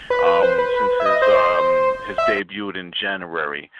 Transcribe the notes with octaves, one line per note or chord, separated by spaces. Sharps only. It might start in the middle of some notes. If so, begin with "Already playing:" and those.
B4
B4
C5
B4
B4
E5
D#5
C5
E5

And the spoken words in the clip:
um, since his um, his debut in January.